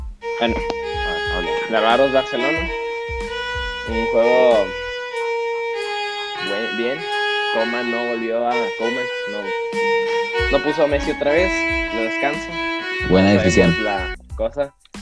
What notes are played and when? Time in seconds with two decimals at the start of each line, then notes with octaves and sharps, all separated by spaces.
0.22 A#4
0.83 G#4
1.45 A#4
1.75 G#4
2.37 E4
2.68 A#4
3.28 B4
3.91 A#4
4.21 A#4
4.52 B4
5.12 A#4
5.75 G#4
6.36 F#4
6.97 G#4
7.58 F#4
8.50 A#4
8.81 B4
9.43 A#4
9.73 A#4
10.04 A#4
10.35 F#4
10.65 D#4
10.96 C#4
11.27 E4
11.89 E4
12.50 E4
12.80 F#4
13.12 F#4
13.42 F#4